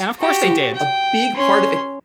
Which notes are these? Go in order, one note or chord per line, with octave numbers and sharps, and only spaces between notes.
F#4 G4
G5
C#4 C6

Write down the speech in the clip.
And of course so they did. A big part of it.